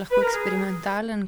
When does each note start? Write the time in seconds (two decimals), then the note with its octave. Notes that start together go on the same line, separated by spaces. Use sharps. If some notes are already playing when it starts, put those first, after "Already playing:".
0.11 B4
0.22 A#4
0.33 G#4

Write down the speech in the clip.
lahko eksperimentalen,